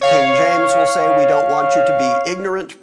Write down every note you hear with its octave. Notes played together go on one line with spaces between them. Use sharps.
C#5 F5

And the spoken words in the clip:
King James will say, We don't want you to be ignorant,